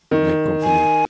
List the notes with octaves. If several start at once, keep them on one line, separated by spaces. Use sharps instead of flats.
D#3
G#5